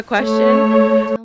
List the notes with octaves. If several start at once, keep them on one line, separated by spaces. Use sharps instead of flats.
A3 C#5